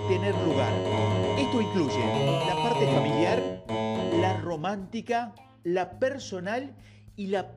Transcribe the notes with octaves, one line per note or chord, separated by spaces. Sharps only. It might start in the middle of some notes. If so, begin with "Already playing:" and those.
Already playing: G#2
F#2
G#2
F#2
G#2
A2
G#2
F#2
G#2
G#2
G#2
A2
C#3
E3
D#3
D#3
C#3
C3
A2
A2
F#2
A2
F#2
G#2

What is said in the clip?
tener lugar. Esto incluye la parte familiar, la romántica, la personal y la